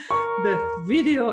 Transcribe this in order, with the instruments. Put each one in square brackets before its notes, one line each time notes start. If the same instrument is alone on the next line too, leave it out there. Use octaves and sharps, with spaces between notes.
[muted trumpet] A#4 [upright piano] C#6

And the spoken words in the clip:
the video